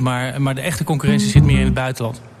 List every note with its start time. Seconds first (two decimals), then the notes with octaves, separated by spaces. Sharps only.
1.08 G#3
1.36 D2 G2 D3 D#3
1.50 C2 G3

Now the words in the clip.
Maar, maar de echte concurrentie zit meer in het buitenland.